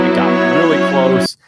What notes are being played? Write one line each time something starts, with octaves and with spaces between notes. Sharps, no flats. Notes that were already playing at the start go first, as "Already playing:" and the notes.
Already playing: F#3 B3 E4
C#5
F#3 C#4 E4